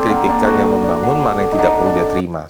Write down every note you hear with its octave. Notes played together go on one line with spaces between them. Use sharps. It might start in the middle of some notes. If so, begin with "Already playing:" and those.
Already playing: C4 D4 A4
A#3 F#5
D4 D5
F#4 A4
A4
D5
F#5
F#5
A4
D#4
D4 F#5
A4
D4
A4